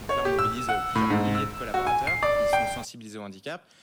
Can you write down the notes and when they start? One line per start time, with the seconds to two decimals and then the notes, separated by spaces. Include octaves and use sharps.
0.09 C#5
0.25 G4
0.39 E6
0.69 F#5
0.96 A2
1.10 G#2
1.35 E6
1.74 F#4
1.87 G#5
2.07 C7
2.23 D5
2.53 G5